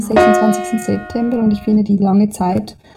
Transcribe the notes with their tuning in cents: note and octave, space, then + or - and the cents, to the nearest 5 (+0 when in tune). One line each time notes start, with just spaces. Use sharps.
F#4 -45 D#5 +0